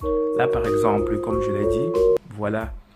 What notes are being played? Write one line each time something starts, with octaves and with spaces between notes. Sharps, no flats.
D#4 A#4 C#5 C#6
F#4 A#4 C#5
D#4 F#4 A#4 D#6
F4 C5
F#4 C5 C#6
F4 A4 C#5
F#4 A#4 C#5 C6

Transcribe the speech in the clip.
Là par exemple, comme je l'ai dit, voilà